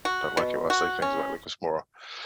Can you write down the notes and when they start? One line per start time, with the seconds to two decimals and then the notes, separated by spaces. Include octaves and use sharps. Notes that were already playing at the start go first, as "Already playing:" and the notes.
0.05 F#4
0.37 B2
0.70 F#4
1.02 C#4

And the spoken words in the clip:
don't like it when I say things about Lucas Moura.